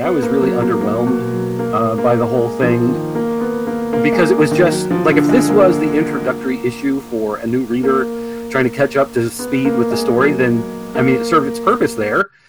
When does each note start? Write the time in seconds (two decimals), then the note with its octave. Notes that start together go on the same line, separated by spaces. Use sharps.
0.03 B3
0.22 A#3
0.42 F#3
0.61 A#3
0.81 A#3
1.07 B2
1.33 F#3
1.59 A#3
1.98 A#3
2.37 G#3
2.63 F3
2.89 D#3
3.15 A#3
3.41 B3
3.67 A#3
3.93 A#3
4.12 G#3
4.51 D#3
4.71 F#3
4.91 F3
5.10 D3
5.29 G#3
5.49 A#3
7.83 A#3
9.39 B3
9.65 A#3
9.91 G#3
10.17 F#3
10.95 A#3